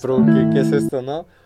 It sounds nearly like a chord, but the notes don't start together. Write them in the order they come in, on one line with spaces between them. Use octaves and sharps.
A3 D#3 E4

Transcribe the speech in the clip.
pero ¿qué, qué es esto, no?